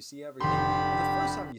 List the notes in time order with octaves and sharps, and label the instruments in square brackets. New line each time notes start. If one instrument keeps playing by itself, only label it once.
[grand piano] F1 C6 [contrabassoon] D3 [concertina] G4 B5